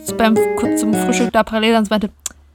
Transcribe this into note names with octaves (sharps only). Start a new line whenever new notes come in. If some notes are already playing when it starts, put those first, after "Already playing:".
Already playing: D#4
G3
G#4
D#4
F#3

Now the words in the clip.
beim kurz zum Frühstück da parallel dann meinte,